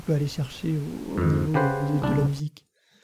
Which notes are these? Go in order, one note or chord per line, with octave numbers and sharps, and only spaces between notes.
F2 G#2
C#3 G4 B4 C5 F#5
C2 D4 A5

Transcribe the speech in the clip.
peux aller chercher au, niveau de, la musique.